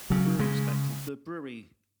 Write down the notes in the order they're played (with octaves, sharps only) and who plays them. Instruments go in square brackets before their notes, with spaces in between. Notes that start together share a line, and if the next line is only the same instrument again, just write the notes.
[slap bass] C#3 F#3
C#3 G#3